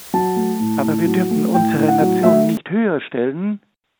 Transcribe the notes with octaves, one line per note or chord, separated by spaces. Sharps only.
F#3 A5
A3
A2
A2
F#3
A3
A2 G5
A2
F#5
F#3
A3 E5